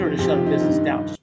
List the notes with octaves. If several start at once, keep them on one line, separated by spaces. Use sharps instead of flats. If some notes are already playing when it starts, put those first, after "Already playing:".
Already playing: F2 C3 D#3 G4
F2 C3 D#3 G4
F4
D#4
G2 D#3